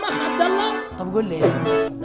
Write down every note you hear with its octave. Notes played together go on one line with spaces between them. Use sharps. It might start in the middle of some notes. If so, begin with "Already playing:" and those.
B3 C#4 D4 G#4 A4 C5
E2
B2 D#3 E3 F#3 C4
B3 C#4 G#4 A4 E5